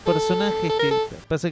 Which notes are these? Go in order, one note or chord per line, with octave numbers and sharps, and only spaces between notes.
A4
A4
A#4
A4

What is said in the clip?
personajes que pasa